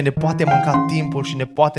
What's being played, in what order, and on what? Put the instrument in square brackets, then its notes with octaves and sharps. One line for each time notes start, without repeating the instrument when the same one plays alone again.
[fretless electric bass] D#3 E3
[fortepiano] F5 G5
[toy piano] C#4 F5 [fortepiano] C6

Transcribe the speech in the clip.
ne poate mânca timpul și ne poate